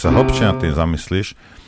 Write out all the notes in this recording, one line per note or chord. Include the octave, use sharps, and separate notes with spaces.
B2
C3